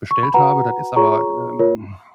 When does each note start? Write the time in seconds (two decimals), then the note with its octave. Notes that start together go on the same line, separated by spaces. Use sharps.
0.11 C#6
0.23 B5
0.34 F#4 B4 F#5 A#5
0.96 F4 G#4 C#5 A#5 C#6
1.59 F4 A#4 C#5